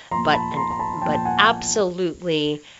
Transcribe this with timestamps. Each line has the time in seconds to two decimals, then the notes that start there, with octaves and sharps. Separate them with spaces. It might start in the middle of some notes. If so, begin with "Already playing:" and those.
0.11 F3 A#5 C6
0.15 A#2
0.33 A5 B5
0.57 A#5 C6
0.71 A#5
0.79 A5 B5
1.02 A#2 F3 G5 A5
1.14 A5
1.25 F#5 G#5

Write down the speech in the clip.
but an but absolutely